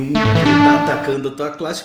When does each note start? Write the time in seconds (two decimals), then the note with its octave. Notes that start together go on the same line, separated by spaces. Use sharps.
0.15 A3
0.25 A2
0.35 E3
0.45 D4